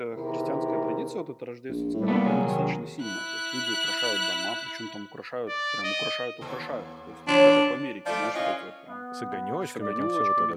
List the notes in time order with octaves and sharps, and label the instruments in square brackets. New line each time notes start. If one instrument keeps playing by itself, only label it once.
[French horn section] E2 C3 D#3 E4 A#4
[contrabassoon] A#1
[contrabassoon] A2 [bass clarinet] G3
[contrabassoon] A#2 [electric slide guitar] A3 B3 E4
[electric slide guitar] C3 F#3 G#4
[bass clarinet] D#3
[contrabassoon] A#1
[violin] E4 F#6
[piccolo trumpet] D5
D#5
[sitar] D#2 A4
[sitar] E3 E4 C#5 [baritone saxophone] D4
[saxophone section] F3 A3 F4 [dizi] D5
[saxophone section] E3 C#4 F4 [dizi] D#5
[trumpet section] B3
D5